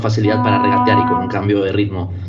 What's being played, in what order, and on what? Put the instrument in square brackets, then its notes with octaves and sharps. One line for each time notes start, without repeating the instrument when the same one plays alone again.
[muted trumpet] B3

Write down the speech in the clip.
facilidad para regatear y con un cambio de ritmo